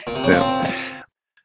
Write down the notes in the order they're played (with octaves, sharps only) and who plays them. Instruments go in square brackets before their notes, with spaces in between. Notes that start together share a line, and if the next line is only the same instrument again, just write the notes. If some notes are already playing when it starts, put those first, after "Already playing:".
[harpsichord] A#2
C3
C#3
F3
C4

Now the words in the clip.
yeah.